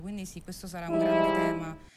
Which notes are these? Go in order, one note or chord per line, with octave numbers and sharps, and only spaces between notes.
F3 G3 G#3 D#4 E4